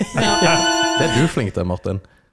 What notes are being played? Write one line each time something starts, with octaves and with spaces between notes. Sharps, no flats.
E4 F4 A5 F#6